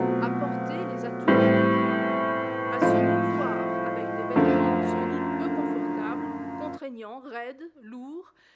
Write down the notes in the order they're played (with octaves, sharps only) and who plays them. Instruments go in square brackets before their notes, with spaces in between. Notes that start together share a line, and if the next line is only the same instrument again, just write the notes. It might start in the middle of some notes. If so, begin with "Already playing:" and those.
Already playing: [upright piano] B2 F#3 A3 C4 F4
A2 E3 G3 C4
A2 F3 G#3 C4 F4
F#2 D3 F3 A3